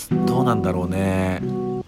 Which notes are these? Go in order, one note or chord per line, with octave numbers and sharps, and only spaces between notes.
E3 G3 B3 F#4
C3 G3 B3 F#4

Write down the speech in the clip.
どうなんだろうね。